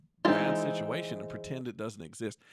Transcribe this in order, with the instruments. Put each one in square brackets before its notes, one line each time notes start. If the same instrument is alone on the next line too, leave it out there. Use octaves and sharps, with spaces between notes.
[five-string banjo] E3 G#3 C4 D#4 F4